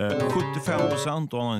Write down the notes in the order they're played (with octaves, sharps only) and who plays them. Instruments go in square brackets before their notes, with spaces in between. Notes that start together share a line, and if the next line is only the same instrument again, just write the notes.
[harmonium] B2 G#3 C4 [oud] D3
[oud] C#3
C3
C#3
[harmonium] A2 F3 A3 D4 [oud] D#3
[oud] D3
C#3